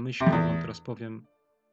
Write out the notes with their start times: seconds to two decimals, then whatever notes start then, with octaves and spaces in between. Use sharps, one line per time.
0.21 C3
0.26 F2
0.32 E2